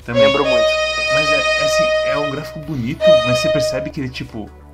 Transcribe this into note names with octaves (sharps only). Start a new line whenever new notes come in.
C#5
D#5
D#5